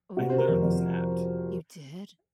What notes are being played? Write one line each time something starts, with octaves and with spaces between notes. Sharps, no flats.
C3 F#4
C5
C3
A#4
F2
F2